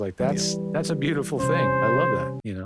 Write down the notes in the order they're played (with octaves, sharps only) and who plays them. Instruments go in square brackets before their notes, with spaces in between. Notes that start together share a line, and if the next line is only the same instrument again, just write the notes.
[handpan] E3 G3
[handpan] C3 C#4 [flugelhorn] C5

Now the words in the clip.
Like that's that's a beautiful thing. I love that. You know.